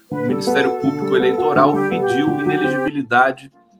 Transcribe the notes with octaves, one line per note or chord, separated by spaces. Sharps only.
D3 B4
G3 A4
B3
F#4
D3
G3
B3
F#4
D3
G3 G4
B3 A4
G4
F#4
D3
F#3
C4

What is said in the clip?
O Ministério Público Eleitoral pediu inelegibilidade